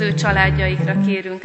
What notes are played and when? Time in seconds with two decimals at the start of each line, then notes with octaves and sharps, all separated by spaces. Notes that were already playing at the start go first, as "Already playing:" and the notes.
Already playing: E3
0.10 D3
0.28 D2
0.44 D2 D3
0.62 D3
0.79 D3 E3
0.96 G3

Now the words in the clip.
ő családjaikra kérünk